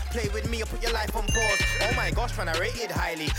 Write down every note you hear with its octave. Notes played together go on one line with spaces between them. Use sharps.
F7
A6
D7
A#6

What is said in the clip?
Play with me or put your life on pause. Oh my gosh, man, I rated highly.